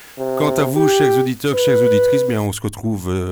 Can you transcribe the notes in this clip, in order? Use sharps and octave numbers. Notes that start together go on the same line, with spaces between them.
C3
G4
B4